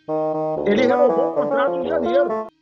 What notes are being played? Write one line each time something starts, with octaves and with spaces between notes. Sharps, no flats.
D#3
D#3
D2
A2
B3
E3
D3
C#4
F3
E2
F4
A3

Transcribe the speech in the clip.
Ele renovou o contrato em janeiro,